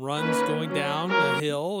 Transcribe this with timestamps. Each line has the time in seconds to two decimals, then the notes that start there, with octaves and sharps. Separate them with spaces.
0.18 D#3 A#3 C#4 B4
0.63 F#3 C#4
1.08 F#3 A#3 C#4 A#4